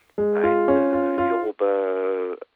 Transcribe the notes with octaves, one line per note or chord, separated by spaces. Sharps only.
G#3
F4
C#4
F4
F4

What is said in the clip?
ein äh, Yoruba